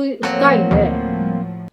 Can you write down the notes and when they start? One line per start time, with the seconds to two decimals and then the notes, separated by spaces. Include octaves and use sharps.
0.23 A2 F3 F#3 A#3 C4 F#4 A4
0.71 D2 B2 E3